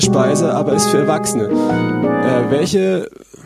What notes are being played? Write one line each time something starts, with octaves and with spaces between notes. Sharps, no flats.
B2 G3 G#3 F#4 G4
G#3 G#4
B3 D#4 A#4
A#2 F3 F#5
B3 C#4 G#4 D5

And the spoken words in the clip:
Speise aber ist für Erwachsene. Äh, welche